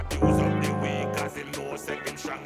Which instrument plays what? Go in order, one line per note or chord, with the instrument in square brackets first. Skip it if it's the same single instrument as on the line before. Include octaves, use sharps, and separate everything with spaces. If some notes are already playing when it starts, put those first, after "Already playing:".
[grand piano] G#2 D#3 F#3